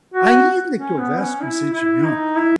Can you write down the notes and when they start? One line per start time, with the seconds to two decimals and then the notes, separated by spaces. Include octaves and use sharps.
0.14 F#4
0.77 C#4
0.98 B3
1.19 C#4
1.41 E4
1.73 E4
2.04 D#4
2.36 E4